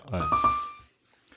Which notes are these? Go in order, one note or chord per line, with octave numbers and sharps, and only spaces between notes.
D#6
D6
D6